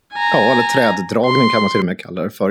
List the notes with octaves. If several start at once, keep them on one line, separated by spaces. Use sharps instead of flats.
G#5 A#5
C6